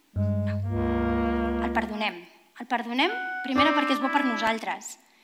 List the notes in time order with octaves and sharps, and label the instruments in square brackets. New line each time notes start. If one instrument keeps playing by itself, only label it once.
[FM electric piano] G2 [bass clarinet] G#3
[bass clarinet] C#2 [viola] A#3
[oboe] F#5
[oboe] C4 [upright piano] D4 D6
[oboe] E4